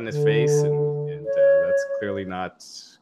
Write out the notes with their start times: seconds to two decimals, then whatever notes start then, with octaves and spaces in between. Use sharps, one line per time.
0.08 D3
1.25 C#5